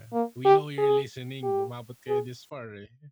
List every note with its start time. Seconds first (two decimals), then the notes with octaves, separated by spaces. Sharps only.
0.13 A#3
0.45 G4
0.78 G#4
1.43 G4
2.09 G#4